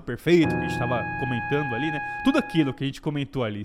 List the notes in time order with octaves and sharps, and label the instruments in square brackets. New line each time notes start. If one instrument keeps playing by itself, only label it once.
[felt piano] F2 B2 D#3 [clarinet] G#5